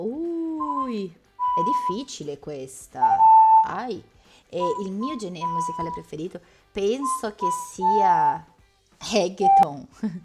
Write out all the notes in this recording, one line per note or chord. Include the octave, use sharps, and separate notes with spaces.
C6
B5
C6
B5
A5
G5
A5
B5
C6
B5
C6
B5
A5
G5